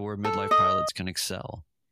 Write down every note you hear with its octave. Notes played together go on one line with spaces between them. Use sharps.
A4
D#5